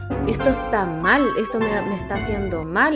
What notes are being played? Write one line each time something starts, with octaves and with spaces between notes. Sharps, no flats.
C2 A#2 C#3 F#3 B3
A4 C5 F5 G5
C#6 E6 G6 G#6
G1 A#2 F#3 A5 C6
G#1 F#2 A3 F#5 C7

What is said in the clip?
esto está mal, esto me, me está haciendo mal?